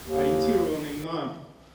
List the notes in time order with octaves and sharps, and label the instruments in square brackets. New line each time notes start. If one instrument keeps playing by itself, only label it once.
[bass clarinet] D#2